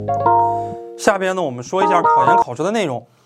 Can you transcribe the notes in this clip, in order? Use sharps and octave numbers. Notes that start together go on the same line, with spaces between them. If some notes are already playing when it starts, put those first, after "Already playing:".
Already playing: G#1 G#2 G#3
C#5 F5
C#5
F4 A#4
D#4 G#4
A#4 D#5
C#5
F4 A#4